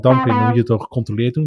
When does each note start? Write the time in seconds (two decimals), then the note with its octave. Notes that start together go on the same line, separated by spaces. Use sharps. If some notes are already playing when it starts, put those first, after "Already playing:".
0.10 C4
0.29 B3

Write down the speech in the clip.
dampkring, dan moet je het ook gecontroleerd doen.